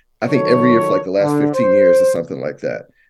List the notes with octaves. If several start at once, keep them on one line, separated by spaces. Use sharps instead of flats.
D#3 F#3 A4 C#5
D3
C5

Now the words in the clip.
I think every year for like the last 15 years or something like that.